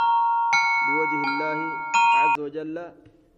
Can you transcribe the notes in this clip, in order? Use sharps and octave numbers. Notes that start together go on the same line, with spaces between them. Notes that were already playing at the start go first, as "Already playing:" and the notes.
Already playing: A#5 C#6 F6
G#5 F6 C#7
G#5 F6
A#5 C#6 F6 D#7
F7